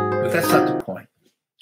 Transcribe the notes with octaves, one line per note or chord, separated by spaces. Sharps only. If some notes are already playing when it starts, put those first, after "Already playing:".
Already playing: G#2 F#3 G#4
C5
D#4
C3 D#3 F#3 F4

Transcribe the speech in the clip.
but that's not the point.